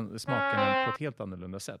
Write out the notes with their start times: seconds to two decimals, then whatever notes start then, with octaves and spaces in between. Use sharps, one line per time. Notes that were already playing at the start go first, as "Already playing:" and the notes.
0.28 C#4
0.57 C4